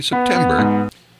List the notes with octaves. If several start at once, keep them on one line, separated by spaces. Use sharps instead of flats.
B3
B3
G#2